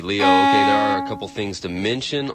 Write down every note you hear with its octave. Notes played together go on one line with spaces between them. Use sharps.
C#4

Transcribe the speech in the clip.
Leo. Okay, there are a couple things to mention